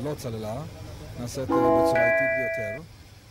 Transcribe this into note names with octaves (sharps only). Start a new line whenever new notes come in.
C#4 E4 B4 G#5 C6
E5
E5 F#6 G#6 B6 D7